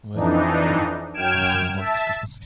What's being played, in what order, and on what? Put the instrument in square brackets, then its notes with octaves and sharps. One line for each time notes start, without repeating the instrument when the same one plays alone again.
[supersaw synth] F2 E3 D4 D#4
F#2 G5 F6 G#6 D7 E7
E5 A5